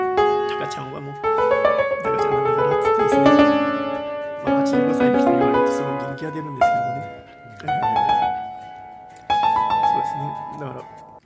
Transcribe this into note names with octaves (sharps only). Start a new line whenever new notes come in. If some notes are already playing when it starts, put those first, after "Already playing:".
Already playing: F#4
G#4
A4
B4
C#5
D5
C#5
C#5
A4
G#4
G#4
A4
B4
G#4
A4
G#4
C#4
D4
D4
C#4
B3
B3
C#4
F4
G#4
B4
F5
F#5
A5
G#5
G#5
F#5
G#5
A5
B5
A5
G#5